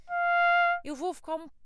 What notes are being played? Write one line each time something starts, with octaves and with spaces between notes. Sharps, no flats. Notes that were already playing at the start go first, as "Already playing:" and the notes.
F5